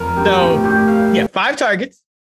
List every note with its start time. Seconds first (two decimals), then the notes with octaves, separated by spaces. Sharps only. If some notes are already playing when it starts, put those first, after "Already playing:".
Already playing: F2 A#4
0.17 G2 G4
0.41 A2 G4
0.64 A2 G4
0.88 F5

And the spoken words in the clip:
So yeah, five targets,